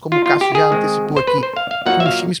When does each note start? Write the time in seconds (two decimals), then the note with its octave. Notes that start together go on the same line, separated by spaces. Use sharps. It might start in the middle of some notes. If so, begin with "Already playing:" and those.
0.12 F4
0.26 F4
0.41 G4
0.55 G#4
0.70 D#3 G#3 C4
1.17 C5
1.27 B4
1.43 C5
1.56 F5
1.71 F5
1.86 A#2 F#3 A#3 D#4 F#5
2.00 E5
2.06 F5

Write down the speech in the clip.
como o Cássio já antecipou aqui, com os times